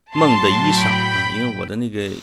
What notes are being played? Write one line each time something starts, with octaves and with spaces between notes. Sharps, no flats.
A2 F#3 A5 C6
G5 B5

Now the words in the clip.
《梦的衣裳》啊，因为我的那个